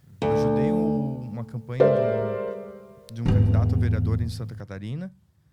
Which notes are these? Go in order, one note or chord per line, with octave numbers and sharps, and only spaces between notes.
D2
G3 G#3 A#4 C5 D5 E5
G#1 E2